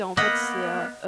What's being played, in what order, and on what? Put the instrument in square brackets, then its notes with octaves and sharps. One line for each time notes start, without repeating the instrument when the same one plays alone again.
[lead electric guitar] A#3 B3 [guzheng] D#5 F#5 B5